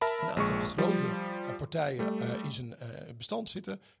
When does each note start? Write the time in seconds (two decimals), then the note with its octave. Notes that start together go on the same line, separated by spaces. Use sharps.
0.01 A#4 E5 A5 B5
0.37 A#1 G#3 C#6
0.78 F3 G3
1.99 G3 A3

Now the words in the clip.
een aantal grote uh, partijen uh, in zijn uh, bestand zitten